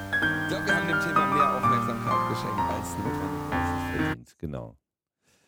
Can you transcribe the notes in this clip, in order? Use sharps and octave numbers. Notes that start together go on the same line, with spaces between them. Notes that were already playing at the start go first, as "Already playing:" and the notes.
Already playing: G2 G6
G#6
D#3 G6
G3 G6
F6
G3 D#6
D6
D#6
A#2 D6
D6
F3 C6
F2 A#5
D3
F2
D#3